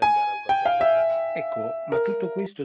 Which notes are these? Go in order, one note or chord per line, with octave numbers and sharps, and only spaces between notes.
G#5
G5
F5
E5
A#4